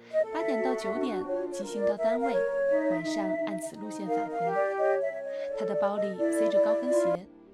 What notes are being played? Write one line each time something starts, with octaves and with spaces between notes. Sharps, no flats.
D#5
A4
E5
F#4
D4
F4 C#5
C#5
A#4
D5
A#4 E5
F5
C#5
D#4 E5
D#4
D#4
D#4
A#4 F5
F5
G4
D5
C#5 D#5
E5
C#5
D#5
A4 D5
D5
A4
D#5
E4 D5
E4
F4